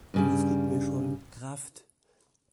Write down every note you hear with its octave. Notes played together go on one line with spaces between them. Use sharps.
G2 C#3 G3